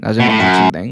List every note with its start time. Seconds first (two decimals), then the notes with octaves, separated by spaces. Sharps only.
0.20 B2
0.29 A2
0.39 F#2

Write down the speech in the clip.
That's an interesting thing.